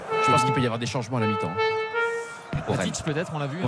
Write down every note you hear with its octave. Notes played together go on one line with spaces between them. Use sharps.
A4
A4
A4
A#4